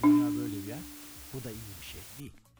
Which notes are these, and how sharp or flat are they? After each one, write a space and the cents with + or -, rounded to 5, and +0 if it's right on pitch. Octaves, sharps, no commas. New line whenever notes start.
D4 +5